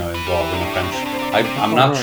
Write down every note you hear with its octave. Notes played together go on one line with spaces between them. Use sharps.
E3
G3 G4
E3 E4
C3 D4
A2
C3
A2
C3 C4
D4
A2
C5
C3 D5
C3
C3
A3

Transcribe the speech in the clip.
know involved in a French. I I'm not right.